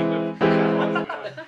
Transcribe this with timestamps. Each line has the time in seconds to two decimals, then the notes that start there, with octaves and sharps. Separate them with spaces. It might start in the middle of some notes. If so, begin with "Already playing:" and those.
Already playing: E3 G#3 C4 E4
0.41 E3 G#3 C4 E4 G4